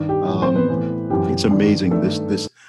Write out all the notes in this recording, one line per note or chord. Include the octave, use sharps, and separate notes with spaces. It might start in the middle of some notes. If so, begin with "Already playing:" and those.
Already playing: G2 D#3
G4
A2 E3
C4 C5
B3 B4
A2 E3
F#2 E3 G4
G2 D#3
G2 D#3 A3 A4